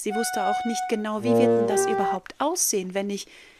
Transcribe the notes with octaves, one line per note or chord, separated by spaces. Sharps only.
F#5
A#2
G4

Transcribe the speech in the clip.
Sie wusste auch nicht genau, wie wird denn das überhaupt aussehen, wenn ich